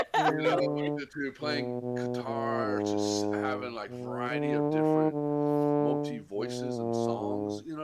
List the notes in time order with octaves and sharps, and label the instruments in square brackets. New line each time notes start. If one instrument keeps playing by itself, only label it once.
[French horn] D#3
D3
B2
B2
A#2
G#2
B2
D3
D#3
D3
B2
A#2
G#2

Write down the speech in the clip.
you know to, to, playing guitar to having like variety of different multi voices and songs. You know